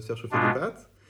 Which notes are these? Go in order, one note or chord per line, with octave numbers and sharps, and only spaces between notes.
B2 G#3 B3 D4 F4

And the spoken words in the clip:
faire chauffer des pâtes,